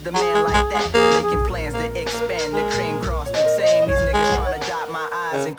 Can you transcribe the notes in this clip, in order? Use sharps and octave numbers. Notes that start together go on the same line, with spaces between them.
F#3 G#4
G#3
G#3
G#3
A#3 G#4
G#4
A#4
A#3
A#3
G#3
D#5
D#5
C#5
G#3 A#4
C#5
A#4
C#5
A#4
A#4
C#3